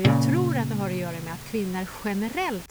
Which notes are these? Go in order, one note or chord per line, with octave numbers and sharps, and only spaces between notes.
A#2 C#3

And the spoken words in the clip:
jag tror att det har att göra med att kvinnor generellt